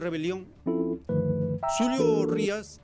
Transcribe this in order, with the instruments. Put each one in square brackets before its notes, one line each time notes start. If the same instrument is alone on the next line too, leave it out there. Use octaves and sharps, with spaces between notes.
[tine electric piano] F3 C4 C#4 E4 F4 A4
G2 D3 D#3 F3 A3 B4
E5 G5 A#5 E6
E3 A#3 D4 F#4 A4 A#4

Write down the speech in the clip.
rebelión, Julio Ríos,